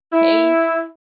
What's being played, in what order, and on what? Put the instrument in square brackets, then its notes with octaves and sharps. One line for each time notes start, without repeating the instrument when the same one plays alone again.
[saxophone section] E4